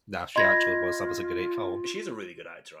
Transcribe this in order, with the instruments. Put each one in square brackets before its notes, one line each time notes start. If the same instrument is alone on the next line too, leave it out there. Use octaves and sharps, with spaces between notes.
[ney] F4 [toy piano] D#5 B5 [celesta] C6 G#6 A#6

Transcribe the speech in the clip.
Nah, she actually was. That was a great film. She's a really good actor.